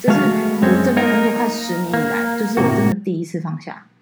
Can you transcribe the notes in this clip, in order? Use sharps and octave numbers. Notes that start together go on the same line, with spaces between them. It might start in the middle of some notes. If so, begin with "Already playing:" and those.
G#3 A3 B3 F#4 F5
F#2 G#3 C4 C#4
A#3 D#4 A#4
A#3
A2 C3 A#3 F#4